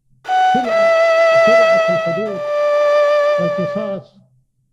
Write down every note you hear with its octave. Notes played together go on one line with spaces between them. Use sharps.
F#5
E5
D5